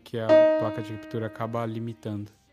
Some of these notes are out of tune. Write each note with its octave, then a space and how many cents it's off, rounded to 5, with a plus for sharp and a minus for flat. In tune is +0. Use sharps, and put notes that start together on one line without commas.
D#4 +10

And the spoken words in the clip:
Que a placa de captura acaba limitando.